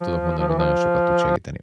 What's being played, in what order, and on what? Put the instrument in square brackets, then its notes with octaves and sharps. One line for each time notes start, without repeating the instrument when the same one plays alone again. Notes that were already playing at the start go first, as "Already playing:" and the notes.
Already playing: [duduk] F3
F3
E3
F3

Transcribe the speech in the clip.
tudok mondani, ami nagyon sokat tud segíteni.